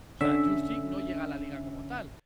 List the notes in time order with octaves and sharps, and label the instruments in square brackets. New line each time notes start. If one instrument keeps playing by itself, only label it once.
[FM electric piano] D3 E5 [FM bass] C#4